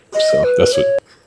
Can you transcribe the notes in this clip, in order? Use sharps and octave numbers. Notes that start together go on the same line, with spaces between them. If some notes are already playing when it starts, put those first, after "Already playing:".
D#5
B4
C#5